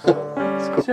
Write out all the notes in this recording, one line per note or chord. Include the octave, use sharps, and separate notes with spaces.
D3
G3 C#4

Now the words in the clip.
do céu. Você